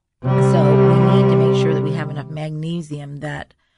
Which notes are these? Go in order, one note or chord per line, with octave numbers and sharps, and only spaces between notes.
C3 G3